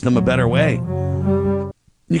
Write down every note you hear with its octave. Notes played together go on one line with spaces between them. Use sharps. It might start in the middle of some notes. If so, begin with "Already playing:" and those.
E2 B2 F#3
F3
F#2 C#3 F#3
G3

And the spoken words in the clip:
them a better way. You